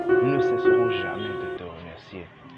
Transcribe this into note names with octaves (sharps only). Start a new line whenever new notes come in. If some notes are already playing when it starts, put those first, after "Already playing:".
Already playing: F4
F#4
F#4
F#4